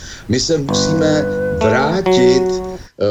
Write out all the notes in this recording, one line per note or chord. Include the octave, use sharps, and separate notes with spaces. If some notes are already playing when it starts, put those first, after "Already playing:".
G1 B4
A3
F#3 F#4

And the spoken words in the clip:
My se musíme vrátit